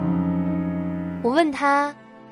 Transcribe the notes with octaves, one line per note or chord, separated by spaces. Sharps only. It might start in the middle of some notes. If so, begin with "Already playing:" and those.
Already playing: F2 C#3 F#3 D#4
D#4